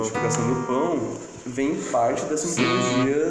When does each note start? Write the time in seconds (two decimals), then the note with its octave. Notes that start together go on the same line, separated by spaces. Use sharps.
0.14 D#3 A#3 B3
2.58 B2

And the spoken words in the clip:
multiplicação do pão? Vem parte dessa mitologia.